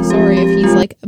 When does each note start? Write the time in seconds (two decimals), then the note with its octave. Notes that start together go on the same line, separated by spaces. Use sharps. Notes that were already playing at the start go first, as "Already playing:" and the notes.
Already playing: F3 G#3 C4 F4
0.10 G4
0.37 G4
0.63 F3 G#3 C4 F4